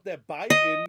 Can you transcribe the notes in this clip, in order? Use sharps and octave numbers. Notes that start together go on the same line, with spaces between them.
D#5